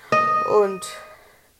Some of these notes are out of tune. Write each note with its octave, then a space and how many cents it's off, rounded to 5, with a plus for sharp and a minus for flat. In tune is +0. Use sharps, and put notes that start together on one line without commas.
D#5 -5